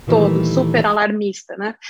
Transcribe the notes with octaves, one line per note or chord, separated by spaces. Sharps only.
A#2 D#3 E3 F#3 G3 A3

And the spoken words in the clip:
todo, super alarmista, né?